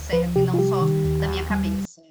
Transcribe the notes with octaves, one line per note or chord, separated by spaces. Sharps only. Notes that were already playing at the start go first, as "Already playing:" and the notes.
Already playing: D2
F3 B4
C3 G4
F4
G3 G4
D#3
D#2
D#2
G3